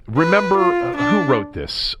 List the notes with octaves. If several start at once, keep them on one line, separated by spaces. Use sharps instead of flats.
B4
F4
D4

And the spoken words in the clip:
Remember uh, who wrote this?